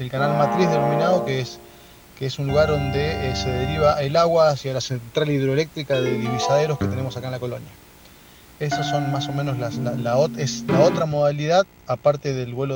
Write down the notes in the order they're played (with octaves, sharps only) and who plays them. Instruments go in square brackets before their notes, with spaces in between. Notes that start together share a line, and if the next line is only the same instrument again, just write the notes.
[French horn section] A#2 G#3
[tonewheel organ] D2 G2 G3 F5
[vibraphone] C4 F4 G#4 A4
A3
A4 F5 F#5 D6
B4 F5 G5 B5
[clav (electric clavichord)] G2
[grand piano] D3 [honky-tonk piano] F5 F#6
[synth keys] C3 A#3
[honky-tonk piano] C#3 E3 F3 [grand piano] G3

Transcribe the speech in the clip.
el canal matriz denominado, que es, que es un lugar donde eh, se deriva el agua hacia la central hidroeléctrica de divisaderos que tenemos acá en la colonia. Esas son más o menos las, la, la es la otra modalidad, aparte del vuelo